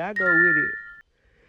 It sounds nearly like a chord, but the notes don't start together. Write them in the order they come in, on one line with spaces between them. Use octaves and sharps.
A#6 F6 A6